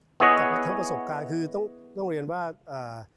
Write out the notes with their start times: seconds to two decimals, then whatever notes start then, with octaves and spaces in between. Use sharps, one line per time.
0.20 B3 E4 G#4 C#5 D#5 F#5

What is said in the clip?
จากทั้งประสบการณ์คือต้องต้องเรียนว่าเอ่อ